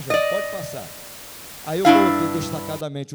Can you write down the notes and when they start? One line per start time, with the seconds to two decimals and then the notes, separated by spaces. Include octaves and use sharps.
0.10 D5 D#5
1.85 G2 D4 E4 F5